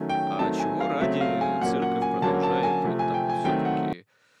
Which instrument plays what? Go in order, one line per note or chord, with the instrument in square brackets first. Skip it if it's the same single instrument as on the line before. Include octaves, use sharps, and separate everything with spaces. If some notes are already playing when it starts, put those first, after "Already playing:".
Already playing: [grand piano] D#3 F#3 A3 C#4
G5
D#3 F#3 A3 C4 A5
G#5
F5
C#3 F#3 A3 C4 E5
F5
G#5
A#2 F#3 A#3 C#4 F#5
F#5
G#5
D3 F#3 A#3 C#4 A5
A5
G#5
C3 F3 A3
G#5
G5
G#5
D#3 F#3 A3 C4 G5
F#5